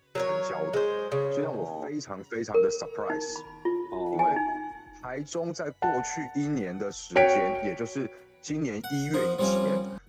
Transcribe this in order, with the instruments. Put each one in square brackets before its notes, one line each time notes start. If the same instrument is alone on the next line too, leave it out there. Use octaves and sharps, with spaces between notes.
[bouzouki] F#3 A#4 C#5
G#3 C5
C#3
[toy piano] A#4
D#4
B5
F4
G#5
D#4
[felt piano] F#5 A5
F#4 C#5 G5 B6 D7
[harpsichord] F#5
F3 D#4 A#4
F3 G3 C4 C#4 F4